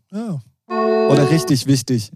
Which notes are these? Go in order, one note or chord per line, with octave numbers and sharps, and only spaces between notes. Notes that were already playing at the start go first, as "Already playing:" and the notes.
A3 F#4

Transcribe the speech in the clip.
Ja, Oder richtig wichtig.